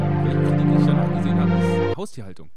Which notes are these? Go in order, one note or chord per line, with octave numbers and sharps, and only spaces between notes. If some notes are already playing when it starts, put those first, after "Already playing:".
Already playing: G2 D3 F3
G2 F3
A#4